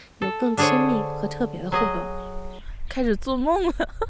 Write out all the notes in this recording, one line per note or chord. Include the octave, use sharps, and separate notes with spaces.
A4
D3 D4 G#4 C5 C#5
F#3 G#4 D#5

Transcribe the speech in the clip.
有更亲密和特别的互动。开始做梦了。